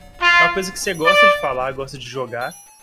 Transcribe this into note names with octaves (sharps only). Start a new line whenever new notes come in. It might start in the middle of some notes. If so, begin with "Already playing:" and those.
F4
D5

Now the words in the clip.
É uma coisa que você gosta de falar, gosta de jogar,